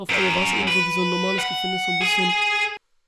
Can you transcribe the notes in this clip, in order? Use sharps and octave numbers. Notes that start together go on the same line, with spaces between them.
F#2
B4
F#5
G#4